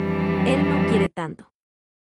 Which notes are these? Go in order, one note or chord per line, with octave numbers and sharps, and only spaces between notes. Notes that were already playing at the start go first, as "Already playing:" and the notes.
Already playing: F2 E3 G3 D4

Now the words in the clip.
Él no quiere tanto.